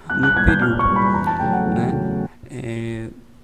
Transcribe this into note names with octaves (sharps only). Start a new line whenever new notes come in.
C2 F#6
F#6
A#2 G3 B3 G#6
G6
C2 F6
C#6
A#2 G3 B3
B5
E2 A#5
A5
C#3 F#3 A3 G5
F#5
E2
C#3 F#3 A3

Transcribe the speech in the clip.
no período, né? É,